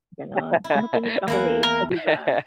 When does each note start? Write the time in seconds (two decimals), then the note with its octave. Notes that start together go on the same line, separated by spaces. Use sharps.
0.64 E4
1.28 E2 A#3 E4 F#5
1.63 A#4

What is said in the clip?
Ganon. Matinis ako eh. O, diba?